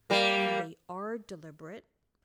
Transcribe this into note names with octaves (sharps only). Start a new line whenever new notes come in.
G3 A#3